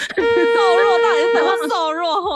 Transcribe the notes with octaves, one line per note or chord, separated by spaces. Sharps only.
A#4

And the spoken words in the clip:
瘦弱到底是怎么瘦弱？